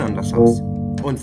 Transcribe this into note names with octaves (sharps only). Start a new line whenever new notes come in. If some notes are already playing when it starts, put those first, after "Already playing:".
Already playing: G2 D3 G3 A#3
A#2